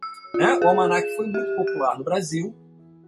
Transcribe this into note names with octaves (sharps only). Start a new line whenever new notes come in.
E6
F4
G#4
E7
G4
F#6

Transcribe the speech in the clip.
Né? O almanac foi muito popular no Brasil